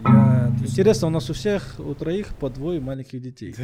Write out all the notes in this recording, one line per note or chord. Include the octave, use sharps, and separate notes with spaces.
G#2 C3 G#3 A#3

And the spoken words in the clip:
Я, то есть, Интересно, у нас у всех, у троих по двое маленьких детей.